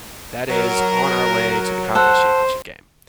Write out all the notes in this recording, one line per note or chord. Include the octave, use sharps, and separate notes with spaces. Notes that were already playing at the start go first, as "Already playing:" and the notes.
F#3 A#4
A4 C5 F#5